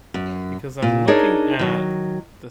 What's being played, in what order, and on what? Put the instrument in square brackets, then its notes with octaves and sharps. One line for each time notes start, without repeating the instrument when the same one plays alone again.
[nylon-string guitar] F#2
A#2
D4 D#4 G#4 A#4 C#5 D#5
D#3 F#3